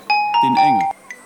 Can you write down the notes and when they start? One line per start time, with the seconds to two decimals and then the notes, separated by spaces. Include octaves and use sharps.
0.10 G#5
0.34 A#5
0.57 G5